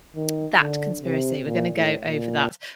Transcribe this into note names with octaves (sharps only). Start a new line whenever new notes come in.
D#3
D3
C3
A#2
A2
A#2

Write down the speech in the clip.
That conspiracy. We're going to go over that.